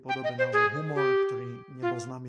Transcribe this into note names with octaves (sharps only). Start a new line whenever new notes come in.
G5
D#5
C5
G#4
G4
F4